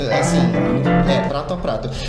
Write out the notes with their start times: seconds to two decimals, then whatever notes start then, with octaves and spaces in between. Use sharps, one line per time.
0.11 D3 B4 C5 G5
0.24 F3 E4 D5 G#5
0.54 G3 A3 D4 E4 B4
0.85 F3 D4 A4 B4 F5
1.06 F#3 G4 A#4 E5 A5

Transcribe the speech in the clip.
Prato assim, a prato. no- é, prato a prato.